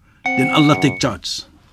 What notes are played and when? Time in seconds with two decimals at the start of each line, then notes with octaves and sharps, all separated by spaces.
0.26 C4 F#5 C#7
0.69 F#2